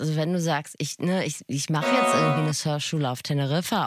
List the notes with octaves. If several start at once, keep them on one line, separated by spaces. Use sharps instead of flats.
A#3 B3 F#4 C#5 D#5 E5